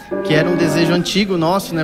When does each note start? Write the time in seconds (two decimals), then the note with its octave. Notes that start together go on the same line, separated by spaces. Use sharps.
0.11 G3 D4
0.31 C#4
0.36 G3 D4
0.56 D4
0.61 A#2 D#4